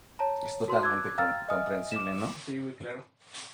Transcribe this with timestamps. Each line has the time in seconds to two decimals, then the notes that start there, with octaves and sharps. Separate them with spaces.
0.19 C#5 A5 A#5
0.68 F#4 A#4 C6
0.83 D6 E6 F#6 G#6
1.18 F5 G5 A#5 E6 F6 A6
1.49 D#5 E5 G#5 D#6 F6
1.92 D6 E7